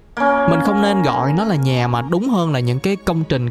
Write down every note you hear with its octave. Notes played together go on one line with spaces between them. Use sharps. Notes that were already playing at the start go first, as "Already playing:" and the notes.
A#3 C#4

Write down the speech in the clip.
Mình không nên gọi nó là nhà mà đúng hơn là những cái công trình